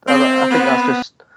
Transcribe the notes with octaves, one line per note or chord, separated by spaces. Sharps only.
C4
B3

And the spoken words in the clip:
I, I think that's just